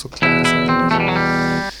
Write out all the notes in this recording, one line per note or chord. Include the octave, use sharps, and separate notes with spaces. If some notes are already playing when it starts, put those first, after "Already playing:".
E2 B2 E4
E4
C4
E2 B2 A3
G3
F#3
G3